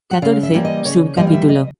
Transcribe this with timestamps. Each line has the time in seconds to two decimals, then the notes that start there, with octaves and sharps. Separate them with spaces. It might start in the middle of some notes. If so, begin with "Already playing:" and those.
0.11 F#5
0.22 C#3 F5
0.43 E5
0.54 E3 G3 A#3
0.65 D#5
0.85 C#3 C#5
1.17 E3 G3 A#3 D#5
1.27 F5
1.33 E5
1.49 D#5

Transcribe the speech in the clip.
14. Subcapítulo.